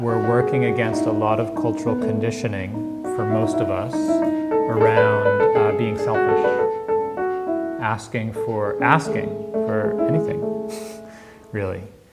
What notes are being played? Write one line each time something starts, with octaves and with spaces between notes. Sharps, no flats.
F#4
F#4
G#4
G#4
F#4
E4
D#4
E4
E4
D#4
B3
A3
B3
D#4
F#4
F#4
E4
D#4
E4
D#4
E4
D#4
A4
G#4
A4
B4
B4
A4
G#4
G#4
G#4
F#4
A4
B4
A4
A4
F#4
E4
A4
G#4
C#4
A3
G#3
A3
G#3
E4
G#3
A3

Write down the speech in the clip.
we're working against a lot of cultural conditioning for most of us around uh, being selfish, asking for asking for anything, really,